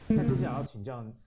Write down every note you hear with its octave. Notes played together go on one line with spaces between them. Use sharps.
A3
D3
A#3
C3